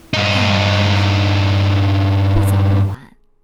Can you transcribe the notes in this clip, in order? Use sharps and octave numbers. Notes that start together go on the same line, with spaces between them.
G2 D#4